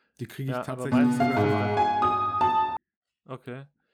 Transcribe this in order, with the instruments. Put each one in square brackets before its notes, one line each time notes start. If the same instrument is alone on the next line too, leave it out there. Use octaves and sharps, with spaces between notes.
[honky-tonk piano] B2
F5
G#2
G#5
D#6
A5